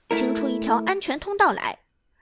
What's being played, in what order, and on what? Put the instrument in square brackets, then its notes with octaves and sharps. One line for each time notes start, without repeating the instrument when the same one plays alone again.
[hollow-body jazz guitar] A3 E4 A#4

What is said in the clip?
清出一条安全通道来，